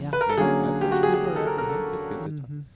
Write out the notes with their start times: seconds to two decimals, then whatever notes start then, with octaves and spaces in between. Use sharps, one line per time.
0.13 B4
0.21 A#4
0.29 A4
0.37 D3 F#3 A#3 C#4 G#4
0.81 G4
0.92 F#4
1.03 G#4
1.14 G#4
1.25 G#4
1.36 A4
1.47 A#4
1.58 A#4
1.69 A4